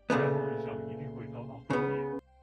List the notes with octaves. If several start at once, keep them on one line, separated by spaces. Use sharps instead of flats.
A#2 C#3 A3 B3
C#3 B3